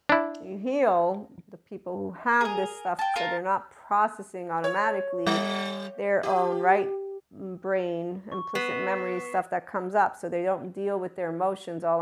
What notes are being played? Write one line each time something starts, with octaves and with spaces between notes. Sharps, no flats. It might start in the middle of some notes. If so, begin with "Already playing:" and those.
D4 E4
G#4 A#4
G5 A5
F4 A#4 A5
C#5
G3
G4
C#6
B3 B6 C7 E7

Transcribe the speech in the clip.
you heal the people who have this stuff so they're not processing automatically their own right brain implicit memory stuff that comes up so they don't deal with their emotions all